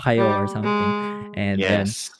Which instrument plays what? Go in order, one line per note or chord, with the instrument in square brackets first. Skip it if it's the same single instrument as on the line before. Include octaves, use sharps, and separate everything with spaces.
[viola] G3
G#3